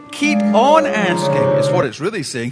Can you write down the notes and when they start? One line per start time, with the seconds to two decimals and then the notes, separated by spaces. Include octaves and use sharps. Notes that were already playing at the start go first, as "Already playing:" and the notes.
Already playing: D4
0.22 G#3 A#4 D5 F5
0.41 G3
0.59 F4 G#4 C#5
0.94 F3 F4 G#4 C#5
1.03 D#3
1.12 D3
1.21 C#3
1.30 C3 D#4 G4 C5
1.42 D3
1.66 C3 D#4 G4 C5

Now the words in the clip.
Keep on asking, is what it's really saying.